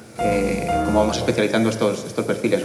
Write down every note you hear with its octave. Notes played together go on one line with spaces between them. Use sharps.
A1 A2 F3 F5
D#2 D#3 F#3 F5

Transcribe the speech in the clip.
eh, como vamos especializando estos, estos perfiles.